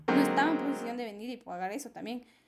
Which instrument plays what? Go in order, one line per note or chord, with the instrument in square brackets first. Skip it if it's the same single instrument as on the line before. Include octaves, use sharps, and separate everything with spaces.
[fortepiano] D3 F#3 G#3 A#3 C4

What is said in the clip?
No estaba en posición de venir y pagar eso también.